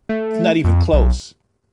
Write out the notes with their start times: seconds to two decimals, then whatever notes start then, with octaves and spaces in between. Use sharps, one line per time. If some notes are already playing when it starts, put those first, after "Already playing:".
0.09 A3
0.64 F2
0.93 B1